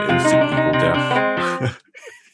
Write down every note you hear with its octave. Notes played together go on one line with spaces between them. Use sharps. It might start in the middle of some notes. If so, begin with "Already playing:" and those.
Already playing: G#3
C3 F4
D#4
C3
D4
C3
D#4
C3 D#4
C3 D4
B3
G#3 C4
F3